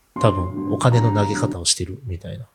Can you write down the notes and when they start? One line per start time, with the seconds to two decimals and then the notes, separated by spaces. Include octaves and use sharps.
0.16 G2 F#3 C6
0.54 G2 F#3
0.92 G2 D3 F#3 A#5
1.32 D3 F#3